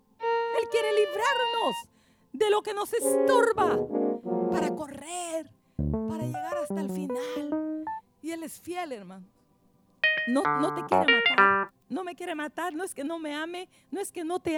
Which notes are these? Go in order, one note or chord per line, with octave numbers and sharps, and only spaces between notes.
A#4
D5
A#5
C#4 G4 G#4 C5
D#2 B2 D#3 G#4
G#3 A#3 C4 D4 F#4 A#4
F3 F#3 G#3 A#3 F4
D2
A3
B2
F#5
D5
G3
F#3
B4
D4
D#4
A5
D#5
D#5
D3
F#2
A#4
F5
G3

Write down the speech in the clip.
Él quiere librarnos de lo que nos estorba para correr, para llegar hasta el final. Y Él es fiel, hermano no, no te quiere matar, no me quiere matar, no es que no me ame, no es que no te